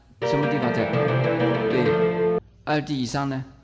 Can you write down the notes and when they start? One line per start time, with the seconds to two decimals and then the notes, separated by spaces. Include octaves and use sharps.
0.22 G3 A#3
0.43 G3 A#3
0.62 F3 A3
0.77 E3 G3
0.93 D3 F3
1.08 C3 E3
1.24 E3 G3
1.40 G3 A#3
1.54 F3 A3
1.70 D3 F3
1.85 F3 A3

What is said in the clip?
什么地方在？对，二地以上呢，